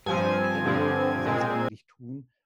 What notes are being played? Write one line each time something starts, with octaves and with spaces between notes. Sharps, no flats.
G2 F3 C4 G#5
G2 D3 F3 C4
A#2 G#3 C4